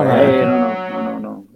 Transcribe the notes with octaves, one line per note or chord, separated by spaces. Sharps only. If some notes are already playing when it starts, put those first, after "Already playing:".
F#3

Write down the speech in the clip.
Oh, yeah, yeah, no, no, no, no, no.